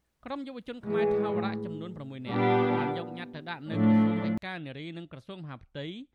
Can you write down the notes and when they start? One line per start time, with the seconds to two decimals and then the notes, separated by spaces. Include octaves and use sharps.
0.84 A2 E3 G#3
2.27 A#2 G3 B3 D4 G4
3.70 A2 F3 A3 D4